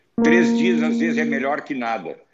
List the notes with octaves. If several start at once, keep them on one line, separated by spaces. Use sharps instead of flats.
A#3 A#4